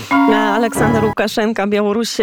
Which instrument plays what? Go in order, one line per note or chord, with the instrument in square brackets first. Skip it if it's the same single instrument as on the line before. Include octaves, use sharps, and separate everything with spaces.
[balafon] C#4 [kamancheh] F5 A#5 [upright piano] B5 C#6 F6
[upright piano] G1 D2 A2 [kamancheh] G#5 B5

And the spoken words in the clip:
Aleksander Łukaszenka, Białoruś